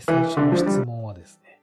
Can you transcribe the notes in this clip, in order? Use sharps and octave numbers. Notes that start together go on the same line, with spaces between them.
E3
D3
F3
G3